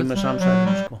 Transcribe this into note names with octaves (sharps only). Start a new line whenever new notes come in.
G3
F#3
G3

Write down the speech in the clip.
samsærinu sko.